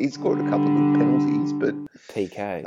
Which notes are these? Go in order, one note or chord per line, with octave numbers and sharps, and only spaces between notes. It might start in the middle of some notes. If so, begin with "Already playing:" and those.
D3 G3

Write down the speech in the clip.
He scored a couple of good penalties, but PKs.